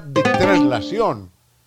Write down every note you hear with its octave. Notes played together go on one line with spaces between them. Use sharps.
C5
B3
G4
D4